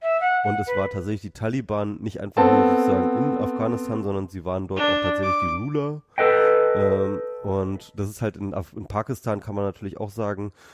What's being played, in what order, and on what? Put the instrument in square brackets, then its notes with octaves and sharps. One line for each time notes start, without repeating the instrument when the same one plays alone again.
[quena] E5
F#5
F#5
B4
[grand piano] B3 C4 A4 A5
[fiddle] D4
D6
[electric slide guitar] A4 B4 D#5 G5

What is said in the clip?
Ja. Und es war tatsächlich die Taliban nicht einfach nur sozusagen in Afghanistan, sondern sie waren dort auch tatsächlich die Ruler. Ähm, und das ist halt in, in, Pakistan kann man natürlich auch sagen,